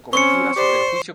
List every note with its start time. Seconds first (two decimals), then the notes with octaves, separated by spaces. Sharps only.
0.13 C4 C#4 C#6 C#7
0.56 G4 C5 D5